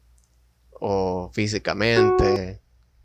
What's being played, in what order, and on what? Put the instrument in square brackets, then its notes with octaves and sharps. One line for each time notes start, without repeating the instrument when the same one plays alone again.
[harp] F#4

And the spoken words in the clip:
o físicamente